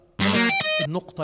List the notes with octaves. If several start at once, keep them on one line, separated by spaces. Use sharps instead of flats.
G2
A#3
G5
D#5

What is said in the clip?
أنا النقطة